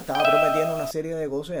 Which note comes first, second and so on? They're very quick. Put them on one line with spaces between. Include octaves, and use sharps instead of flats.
G5 D#5 E5